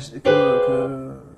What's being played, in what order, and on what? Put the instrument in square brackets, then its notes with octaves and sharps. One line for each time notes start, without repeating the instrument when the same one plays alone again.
[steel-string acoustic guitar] G#4 B4 C5 D5 F5 G5